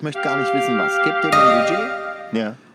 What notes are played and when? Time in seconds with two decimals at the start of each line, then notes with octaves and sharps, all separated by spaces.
0.15 G4 F5
1.32 D#5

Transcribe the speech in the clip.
möchte gar nicht wissen was. Gebt dem ein Budget Ja.